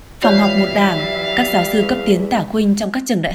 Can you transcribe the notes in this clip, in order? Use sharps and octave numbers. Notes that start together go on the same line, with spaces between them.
E3 F#3 G3 F4 C#5 D5 E5 F5
E2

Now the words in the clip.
Phòng học một đảng, các giáo sư cấp tiến tả khuynh trong các trường đại